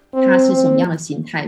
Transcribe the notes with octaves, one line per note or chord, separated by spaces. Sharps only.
C4
C4